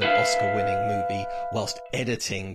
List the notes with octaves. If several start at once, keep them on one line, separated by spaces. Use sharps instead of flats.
B4 E5 F5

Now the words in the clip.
an Oscar winning movie, whilst editing